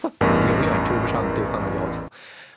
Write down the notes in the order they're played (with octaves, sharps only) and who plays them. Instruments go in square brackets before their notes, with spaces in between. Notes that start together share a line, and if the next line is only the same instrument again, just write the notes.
[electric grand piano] A1 E2 G2 A#4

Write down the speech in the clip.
永远追不上对方的要求，